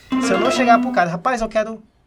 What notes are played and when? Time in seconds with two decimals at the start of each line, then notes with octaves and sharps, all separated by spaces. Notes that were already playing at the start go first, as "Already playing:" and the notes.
0.12 C4
0.23 A#3
0.34 F4
0.45 E5
0.56 B3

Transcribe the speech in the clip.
Se eu não chegar pro cara, rapaz, eu quero.